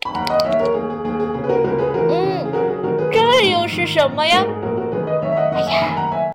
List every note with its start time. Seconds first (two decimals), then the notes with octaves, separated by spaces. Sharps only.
0.05 B5
0.14 D#2 F#5 A#5
0.30 D#5 F#5
0.45 D#2 C#5 E5
0.60 A#4 C#5
0.74 D#2 G#4
0.90 G#4
1.04 D#2 G#4
1.20 G#4
1.34 C#3 G#4
1.44 B4
1.49 F#4 A#4
1.64 C#2 F#4 A#4
1.79 G#4 B4
1.94 E3 F#4 A#4
2.23 C#3
2.45 G#4
2.53 F#3 F#4 A#4
2.64 F#4
2.69 G#4
2.83 D#3 F#4 A#4
2.99 G#4 B4
3.13 A#1
3.43 G#2
3.72 D#3
4.03 A#1
4.32 G#2 F#4 A#4
4.47 G#4
4.62 A#1 F#4 A#4
4.77 F#4 A#4
4.92 D#3 G#4 B4
5.07 B4 D#5
5.22 D#3 C#5 E5
5.32 E5
5.36 D#5 F#5
5.52 F#1 D#5 F#5
5.67 E5 G#5
5.82 D#3 G#5 B5
5.97 F#5 A#5
6.11 E5 G#5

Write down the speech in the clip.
嗯，这又是什么呀？哎呀，